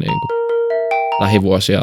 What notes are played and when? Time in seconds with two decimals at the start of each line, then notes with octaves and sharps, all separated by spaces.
0.09 A#5
0.30 A#4
0.49 A#4
0.70 E5
0.91 G5
1.12 A#5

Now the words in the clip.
niin kuin lähivuosien